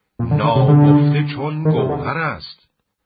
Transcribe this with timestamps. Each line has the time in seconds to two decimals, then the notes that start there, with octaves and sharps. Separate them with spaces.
0.19 A#2
0.31 D3
0.43 D3
0.56 C3
0.68 D3
1.65 D#3
1.77 C3
1.89 D3